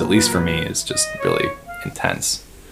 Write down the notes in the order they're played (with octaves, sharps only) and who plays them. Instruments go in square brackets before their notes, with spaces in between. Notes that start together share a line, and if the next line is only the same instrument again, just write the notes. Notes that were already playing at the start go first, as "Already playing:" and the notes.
Already playing: [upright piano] A#2 F#3 A#3
[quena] B4
A#4
B4
D#5
C#5
F5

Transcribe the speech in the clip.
at least for me is just really intense.